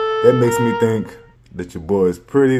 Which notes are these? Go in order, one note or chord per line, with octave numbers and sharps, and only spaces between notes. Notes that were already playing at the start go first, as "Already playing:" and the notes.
Already playing: A4
A#4